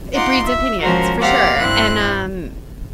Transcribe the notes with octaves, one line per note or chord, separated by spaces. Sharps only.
D#4 F4 F#5 C6 D6
E5
F3 G#3 C#4 F#4 A#4 C5
A#3 C4 G4 D5 F5 F#5
G2 C4 E4 F#6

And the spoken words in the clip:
it breeds opinions for sure and um